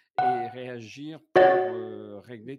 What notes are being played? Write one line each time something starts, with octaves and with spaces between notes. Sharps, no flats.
F#5
F#4 C#5 D#5 F#5 A6